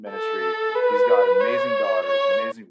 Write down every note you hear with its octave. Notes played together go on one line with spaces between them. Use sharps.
A4
B4
C#5
C#5